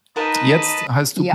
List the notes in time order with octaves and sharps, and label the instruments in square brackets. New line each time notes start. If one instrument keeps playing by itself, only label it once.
[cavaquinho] D#4 A#4 F#5 [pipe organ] B4 D#5 A5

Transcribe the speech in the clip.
Jetzt heißt du ja.